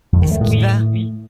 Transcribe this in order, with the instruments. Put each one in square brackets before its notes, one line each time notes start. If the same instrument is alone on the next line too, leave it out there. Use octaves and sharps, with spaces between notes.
[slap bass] F2
D#3
A3
A2